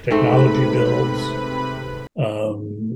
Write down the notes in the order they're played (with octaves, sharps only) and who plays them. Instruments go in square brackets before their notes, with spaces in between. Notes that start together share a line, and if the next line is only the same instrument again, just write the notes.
[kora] G#2 A3 C4 [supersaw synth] C3 B4 B5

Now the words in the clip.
technology builds. Um,